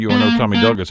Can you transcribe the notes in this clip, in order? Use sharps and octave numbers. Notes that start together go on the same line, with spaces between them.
B3
A#3
A#3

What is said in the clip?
you are no Tommy Douglas.